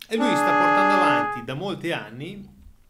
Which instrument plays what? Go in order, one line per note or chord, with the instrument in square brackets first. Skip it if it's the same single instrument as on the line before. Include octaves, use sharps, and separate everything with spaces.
[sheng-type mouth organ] D4 [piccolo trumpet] G#4